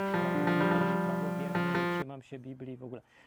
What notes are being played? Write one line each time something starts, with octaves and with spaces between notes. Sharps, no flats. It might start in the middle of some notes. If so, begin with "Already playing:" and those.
Already playing: G3
F3
D3
F3
G3
F3
G3
F3
F3